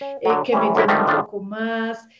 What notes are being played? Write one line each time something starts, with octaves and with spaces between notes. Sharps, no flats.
C#4
D3 F#3
C3 E3 G3 C#4
F#2 A2 C3 D#3 F#3 E4
D3 D#3 F3 G3 A3 C4
F2 A2 D#3 A3 D4 F4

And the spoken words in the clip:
eh, que me llene un poco más.